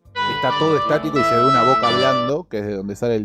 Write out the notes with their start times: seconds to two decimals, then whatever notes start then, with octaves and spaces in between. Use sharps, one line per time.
0.16 G2 D3 B4
0.50 G2 D3 D5
0.83 A2 E3
1.17 A2 E3 E5
1.50 A2 E3
1.84 G2 E3 D5